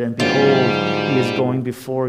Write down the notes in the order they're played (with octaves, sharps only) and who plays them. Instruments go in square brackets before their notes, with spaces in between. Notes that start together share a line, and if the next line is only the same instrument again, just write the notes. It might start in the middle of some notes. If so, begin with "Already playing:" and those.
[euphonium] G#2 [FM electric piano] D3 F#3 B3 [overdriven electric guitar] G3 [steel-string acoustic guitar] F4